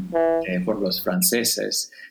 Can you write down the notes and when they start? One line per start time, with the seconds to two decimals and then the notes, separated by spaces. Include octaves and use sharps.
0.14 E3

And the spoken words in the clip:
eh, por los franceses,